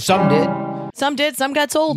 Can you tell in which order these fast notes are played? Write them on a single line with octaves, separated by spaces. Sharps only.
G#3 E3 G3 C#3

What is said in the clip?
Some did. some did, some got sold.